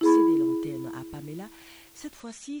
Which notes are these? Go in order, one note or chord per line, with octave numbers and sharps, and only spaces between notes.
E4 G#4 B5